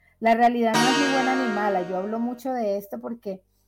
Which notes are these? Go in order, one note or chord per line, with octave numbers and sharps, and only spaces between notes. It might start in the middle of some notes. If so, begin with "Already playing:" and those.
A#3 D#4 F#4